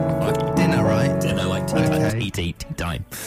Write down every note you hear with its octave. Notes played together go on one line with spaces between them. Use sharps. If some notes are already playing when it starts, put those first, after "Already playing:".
Already playing: D#2 C#3 E3 C#5 E5
A4
F#2 C#3 E3
C#5
F#2 D#3 C#5